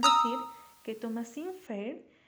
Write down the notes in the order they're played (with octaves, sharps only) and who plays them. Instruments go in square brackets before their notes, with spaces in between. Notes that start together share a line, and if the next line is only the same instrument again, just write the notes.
[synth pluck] A#5 D#6 E6